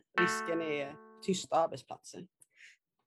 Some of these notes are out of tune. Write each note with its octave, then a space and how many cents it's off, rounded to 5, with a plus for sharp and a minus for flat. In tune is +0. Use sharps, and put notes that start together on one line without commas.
A3 +0 F#4 -20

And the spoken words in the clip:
risken är tysta arbetsplatser.